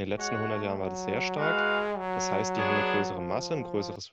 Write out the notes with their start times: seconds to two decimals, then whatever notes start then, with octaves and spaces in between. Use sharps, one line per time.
0.18 G#3 F#4 C#5 F#5
0.48 A3
0.78 F#3
1.37 G#3 F#4 B4 F5
1.98 F#3
2.57 B3 D4 G#4 C#5
3.17 F3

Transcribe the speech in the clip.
den letzten 100 Jahren war das sehr stark. Das heißt, die haben eine größere Masse, ein größeres